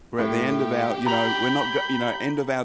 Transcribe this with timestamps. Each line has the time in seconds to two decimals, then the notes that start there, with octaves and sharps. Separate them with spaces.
0.19 A2 G4
1.06 A#5 B5 G6 F7